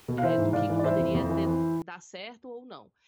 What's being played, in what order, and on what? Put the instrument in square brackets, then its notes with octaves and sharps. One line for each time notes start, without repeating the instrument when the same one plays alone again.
[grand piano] B2
F5
E3 C5 E5
G#2
G#2 D5 F5
E3
D5
E3 C5 E5
F2
F2
E3
E3